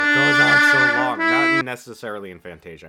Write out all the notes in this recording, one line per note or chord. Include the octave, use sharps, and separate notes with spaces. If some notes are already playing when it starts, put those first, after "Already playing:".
Already playing: D4
E4